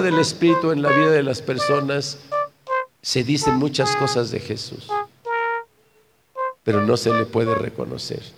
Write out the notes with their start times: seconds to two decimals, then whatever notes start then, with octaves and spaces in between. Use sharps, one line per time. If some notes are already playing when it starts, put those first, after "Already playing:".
0.11 B4
0.48 C5
0.85 C#5
1.58 D5
2.32 D5
2.69 C5
3.43 A4
3.79 G#4
4.89 G#4
5.26 A#4
6.37 C5
6.72 D5
7.09 D5
7.46 C#5